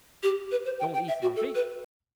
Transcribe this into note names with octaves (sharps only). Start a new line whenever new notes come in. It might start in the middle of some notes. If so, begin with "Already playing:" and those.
G4
B4
C5
G5
G5
E5
F#4
A4
B4